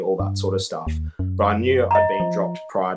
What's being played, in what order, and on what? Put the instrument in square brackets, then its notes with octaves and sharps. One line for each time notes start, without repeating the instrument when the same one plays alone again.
[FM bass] G2
D#2
F#2
[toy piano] D#5 A#5
[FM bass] F3